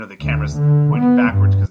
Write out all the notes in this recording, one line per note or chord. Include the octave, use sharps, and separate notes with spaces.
D2
D3
B3
G2